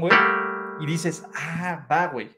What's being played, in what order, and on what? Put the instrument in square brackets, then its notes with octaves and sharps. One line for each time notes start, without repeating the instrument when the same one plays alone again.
[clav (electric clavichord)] G3 A3 A#3 G4 F#5